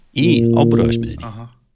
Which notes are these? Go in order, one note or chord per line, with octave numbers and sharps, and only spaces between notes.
A#2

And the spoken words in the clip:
í ábúröðasmiðinni